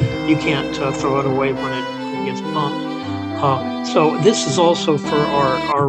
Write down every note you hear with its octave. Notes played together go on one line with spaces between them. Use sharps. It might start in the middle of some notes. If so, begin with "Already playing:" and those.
Already playing: C2 C5
D#3
C2
D#3
C2
C3
C4 B4
C4
A4
G3
D#3 B4
C4
G4
G2
E4
B3
B3
E4
G3
G3
D#2 E4
D#2